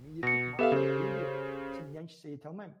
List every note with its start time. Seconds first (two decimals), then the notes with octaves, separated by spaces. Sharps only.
0.23 B2 A#6 C#7
0.59 B3 G4 A4 E5 F5
0.72 C#3 C5